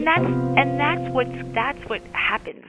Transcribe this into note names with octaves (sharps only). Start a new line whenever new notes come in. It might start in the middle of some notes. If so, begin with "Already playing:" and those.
C3 F3 B3 F4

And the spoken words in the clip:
And that's and that's what's that's what happens.